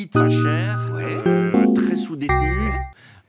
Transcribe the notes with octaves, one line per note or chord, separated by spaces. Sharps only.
A#2 D#4 G4 D#6 F#6
F3 G4 G6
G#3 A#3 C4 F4 F#4 G#4
C2 F#4 G5 D6 A#6 C7